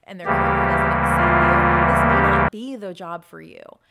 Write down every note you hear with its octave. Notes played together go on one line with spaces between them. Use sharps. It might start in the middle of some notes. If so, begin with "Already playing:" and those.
D2 C#3 E3 G3 A#3 G4
F4
G4